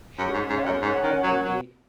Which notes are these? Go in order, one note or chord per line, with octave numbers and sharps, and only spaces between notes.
F#2 C#4 G#4 C#5
G#2
G#2
F#2
G#2 C#4 A#4 C#5 F#5
D#3
F#3
F#3